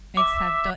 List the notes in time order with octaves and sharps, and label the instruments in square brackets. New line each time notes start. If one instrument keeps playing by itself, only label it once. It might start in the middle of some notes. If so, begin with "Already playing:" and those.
[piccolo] E5 [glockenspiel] D6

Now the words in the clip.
Exacto.